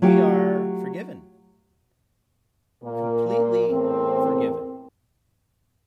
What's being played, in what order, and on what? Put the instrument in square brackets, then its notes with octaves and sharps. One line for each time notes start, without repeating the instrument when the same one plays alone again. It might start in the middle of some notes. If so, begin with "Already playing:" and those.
[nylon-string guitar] F#3 A3 F4 G4
[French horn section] A#2 A#3 [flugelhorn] A#4
[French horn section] E2 A2 C4